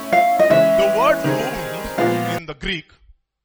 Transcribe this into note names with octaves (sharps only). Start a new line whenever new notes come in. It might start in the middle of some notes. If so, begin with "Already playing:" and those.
Already playing: A3 C#4 E4
F5
D#5
E3 G#3 C#4 E5
D#3 G3 C4 D#4 G#4
A#2 F3 G#3 B3 F5